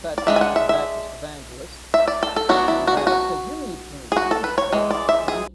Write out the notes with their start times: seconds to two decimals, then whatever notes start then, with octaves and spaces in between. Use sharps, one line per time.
0.18 D5
0.27 G#3 D4 E5
0.36 G#5
0.41 F#5
0.56 E5
0.69 E5
1.94 E5
2.08 D5
2.23 A4
2.36 A4
2.49 F#3 B3 D4 F#4
2.68 E4
2.87 F#4
2.97 G#4
3.07 F#4
4.12 G#4
4.17 F#4
4.31 A4
4.44 B4
4.58 C#5
4.73 E3 G#3
4.90 D5
5.09 E5
5.28 G#4